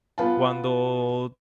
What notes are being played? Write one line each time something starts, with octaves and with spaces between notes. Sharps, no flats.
B3 F4 A5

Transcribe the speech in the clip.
cuando